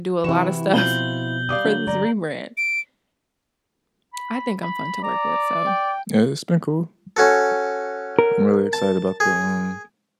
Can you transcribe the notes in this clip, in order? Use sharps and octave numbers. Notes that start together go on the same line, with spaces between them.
C3 E3 E4 F#4 C#6 E7
B2 F3 C4 F4 G6 F#7 G7
G3 D5 F5 D6 D#6
D3 F#3
G2 D3 F#3 D5 A#5
D7
B5
B5
D5 A#5
G5
C#4 F#4 A4
A#4
A5
G#4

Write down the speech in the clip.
do a lot of stuff for this rebrand. I think I'm fun to work with, so yeah, it's been cool. I'm really excited about the um